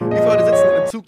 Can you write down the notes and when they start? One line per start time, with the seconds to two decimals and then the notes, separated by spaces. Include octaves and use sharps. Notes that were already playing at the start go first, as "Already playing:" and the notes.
Already playing: A#2 F3 G#3
0.11 D#5
0.32 D#5
0.53 C#5